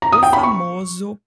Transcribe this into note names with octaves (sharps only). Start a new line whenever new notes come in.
A#5
D#6
G5
B5
C#6